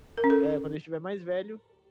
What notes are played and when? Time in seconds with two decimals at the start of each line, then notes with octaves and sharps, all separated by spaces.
0.18 A#4
0.24 C#4
0.30 A4